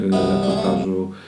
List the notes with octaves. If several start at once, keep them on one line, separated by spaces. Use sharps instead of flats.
C2 C3 D#3 B3
G3
G#3
A3
A#3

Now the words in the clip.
reportażu,